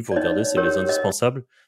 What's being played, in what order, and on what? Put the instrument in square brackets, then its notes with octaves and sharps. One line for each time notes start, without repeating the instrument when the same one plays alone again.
[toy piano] D5
D#4 C#5 D#5
G4 A#4 C#5
D#5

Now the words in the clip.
Vous regardez, c'est les indispensables.